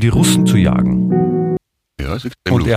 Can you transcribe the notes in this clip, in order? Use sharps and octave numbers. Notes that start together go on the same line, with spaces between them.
B2 F#3 A3 D#4
E3 B3 F#4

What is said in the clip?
die Russen zu jagen. Ja, ist Und er lustig.